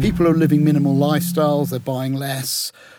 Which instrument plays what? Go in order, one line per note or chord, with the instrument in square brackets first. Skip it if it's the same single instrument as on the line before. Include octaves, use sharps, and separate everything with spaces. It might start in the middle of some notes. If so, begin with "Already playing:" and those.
[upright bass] C#3 F3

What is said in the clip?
people are living minimal lifestyles, they're buying less.